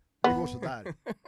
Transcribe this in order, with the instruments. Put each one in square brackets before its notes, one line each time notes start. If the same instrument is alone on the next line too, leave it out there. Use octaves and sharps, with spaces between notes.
[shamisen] B3